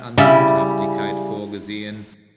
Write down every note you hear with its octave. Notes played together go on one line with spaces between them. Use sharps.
C#3 G3 E4